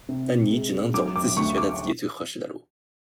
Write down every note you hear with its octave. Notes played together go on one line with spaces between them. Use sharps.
C3
G#3
F#3 D6
D6
D2 C#6
D6